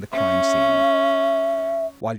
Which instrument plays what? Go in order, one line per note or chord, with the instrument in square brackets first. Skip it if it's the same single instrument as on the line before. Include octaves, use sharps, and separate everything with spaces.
[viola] C#4 [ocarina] E5